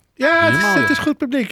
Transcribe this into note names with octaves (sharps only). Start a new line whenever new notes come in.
E4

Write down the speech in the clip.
Ja, het is, het is goed publiek.